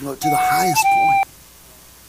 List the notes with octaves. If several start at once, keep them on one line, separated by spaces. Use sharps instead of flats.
F#5
A5
G5